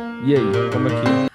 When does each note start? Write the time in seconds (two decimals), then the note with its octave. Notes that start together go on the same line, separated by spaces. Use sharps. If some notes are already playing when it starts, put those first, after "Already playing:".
Already playing: A#3
0.36 C3
0.54 A#2
0.72 G#2
0.89 A#2
1.06 C#3 C4